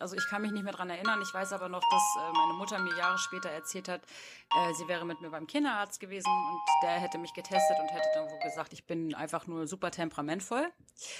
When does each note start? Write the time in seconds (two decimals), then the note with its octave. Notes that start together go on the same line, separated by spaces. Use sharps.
0.18 F6 G#6
1.05 C#6 F6
1.82 A#5
1.91 G#5 C6
2.35 A#5 C#6
2.78 F6
2.91 G6
3.03 C#6 F6
4.51 A#5 C#6
6.25 G#5 C6
6.68 G5 A#5
7.55 D#5 G5
7.99 D#5
8.41 F5